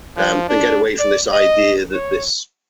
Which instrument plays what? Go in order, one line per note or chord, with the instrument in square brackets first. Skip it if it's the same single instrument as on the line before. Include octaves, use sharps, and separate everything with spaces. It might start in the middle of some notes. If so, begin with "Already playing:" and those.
[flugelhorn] F3
D4
D5
D#5
C#5